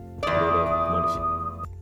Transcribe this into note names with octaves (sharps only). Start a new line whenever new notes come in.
E2 D5 D#6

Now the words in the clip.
いろいろ困るし。